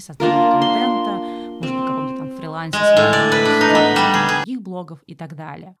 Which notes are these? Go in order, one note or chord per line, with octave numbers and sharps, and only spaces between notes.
A#3 D4 F4 A#4
C6
C4
G#3
A2
D5
B4
D4
D#4
B3
G3
G#4
G#4